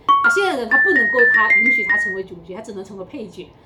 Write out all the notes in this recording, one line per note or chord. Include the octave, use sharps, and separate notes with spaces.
C#6
F6
A6
A#6
A6
A#6
C7
C7
A#6